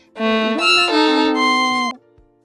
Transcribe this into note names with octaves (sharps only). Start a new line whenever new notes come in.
A3
E6 F6
D#4 A4
C6